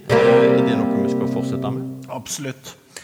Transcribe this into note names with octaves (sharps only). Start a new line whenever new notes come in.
C3 G3 A#3